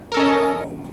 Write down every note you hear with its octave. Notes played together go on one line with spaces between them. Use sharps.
C#4 A4 A#4 D#5